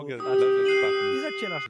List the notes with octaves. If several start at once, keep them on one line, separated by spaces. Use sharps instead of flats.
G4 D#6
F#6 C7 D#7 F#7